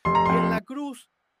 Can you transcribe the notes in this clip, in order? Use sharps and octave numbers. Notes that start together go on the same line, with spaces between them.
F1 C6
A#5
F2 C6